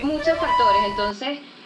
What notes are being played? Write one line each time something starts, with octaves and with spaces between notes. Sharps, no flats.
D5
E5
D5
C6
B5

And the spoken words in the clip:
muchos factores. Entonces,